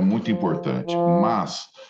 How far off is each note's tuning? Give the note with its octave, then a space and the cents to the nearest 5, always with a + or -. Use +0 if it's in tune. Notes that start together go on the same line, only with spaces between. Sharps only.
F3 -5
F3 -25